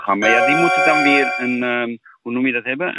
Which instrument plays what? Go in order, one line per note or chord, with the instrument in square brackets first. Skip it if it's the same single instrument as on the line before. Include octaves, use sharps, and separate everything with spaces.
[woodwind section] F#4 F5 [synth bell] C#5 G6 [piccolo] D7